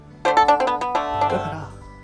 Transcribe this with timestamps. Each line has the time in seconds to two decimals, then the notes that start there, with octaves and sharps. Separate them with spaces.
0.25 D3 C5
0.28 A3
0.37 A4
0.48 D4
0.60 C4
0.67 B3
0.81 B3
0.95 D3 A3
1.21 D4
1.30 C4